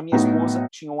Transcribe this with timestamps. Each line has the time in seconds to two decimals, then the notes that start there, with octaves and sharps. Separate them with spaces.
0.12 A2 F#3 B3 D#4 F#4